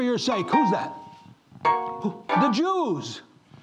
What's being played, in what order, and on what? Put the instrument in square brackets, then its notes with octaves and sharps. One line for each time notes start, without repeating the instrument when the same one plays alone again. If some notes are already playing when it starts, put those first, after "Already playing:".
[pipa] C#6
G5 A#5
A#3 F#4 C#6
G3 C#4 D4 G4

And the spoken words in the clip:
your sake. Who's that? The Jews.